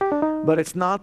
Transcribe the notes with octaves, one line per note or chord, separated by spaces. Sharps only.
G4
D4
D#4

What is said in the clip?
But it's not